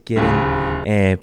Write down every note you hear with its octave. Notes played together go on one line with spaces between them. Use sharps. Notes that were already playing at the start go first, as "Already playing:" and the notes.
D1 D#2 C#3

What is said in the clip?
quieren eh,